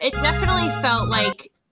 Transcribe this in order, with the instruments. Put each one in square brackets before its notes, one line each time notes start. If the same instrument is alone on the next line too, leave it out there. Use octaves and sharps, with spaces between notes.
[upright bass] C2 [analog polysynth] G#4 F5
[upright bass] A2
[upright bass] A#2 A3 [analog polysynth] D#6
[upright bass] D#3 G3 [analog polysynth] C5 F#5 C6